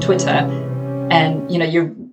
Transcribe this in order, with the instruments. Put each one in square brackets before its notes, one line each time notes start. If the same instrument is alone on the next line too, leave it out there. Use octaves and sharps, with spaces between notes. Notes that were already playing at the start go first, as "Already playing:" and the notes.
Already playing: [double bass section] C3 E3 G#3 C#4
C3 G3 C#4